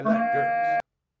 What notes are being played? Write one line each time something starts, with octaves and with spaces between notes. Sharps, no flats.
A3
A#3